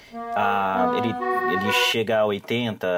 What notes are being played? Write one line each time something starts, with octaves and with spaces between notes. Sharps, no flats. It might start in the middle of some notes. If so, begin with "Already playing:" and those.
A#3
B3
F#4
B4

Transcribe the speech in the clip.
a, ele, ele chega a 80%,